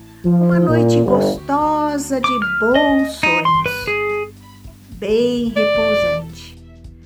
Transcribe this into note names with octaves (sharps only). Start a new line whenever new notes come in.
F3
A#2
G1
D6
F6
D#5
D#4
C6
B4
G#4
D5